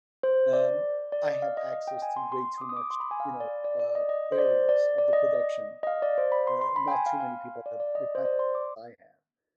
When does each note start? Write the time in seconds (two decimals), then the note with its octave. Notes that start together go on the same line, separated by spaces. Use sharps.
0.23 C5
0.53 D5
1.12 D5
1.28 D#5
1.42 F5
1.57 D#5
1.72 D#5
1.88 G5
2.02 G#5
2.16 C6
2.32 C6
2.58 D#6
2.61 D6
2.69 D#6
2.76 D6
2.91 C6
3.00 B5
3.11 G#5
3.20 F5
3.40 D5
3.64 D5
3.79 D5
3.95 D#5
4.09 D#5
4.32 C5
4.38 D5
4.69 D5
4.98 D5
5.08 D5
5.13 D#5
5.83 D#5
5.87 F5
6.02 D5
6.18 C5
6.32 B5
6.47 C6
6.61 C6
6.76 B5
6.88 G5
6.91 G#5
7.06 F5
7.20 F5
7.66 D5
7.80 D5
7.95 D#5
8.15 C5
8.25 D5
8.39 C6
8.55 D6